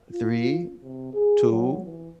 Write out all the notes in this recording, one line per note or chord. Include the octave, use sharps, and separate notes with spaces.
F4
C3
G#4
F#3
E3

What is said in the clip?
three, two,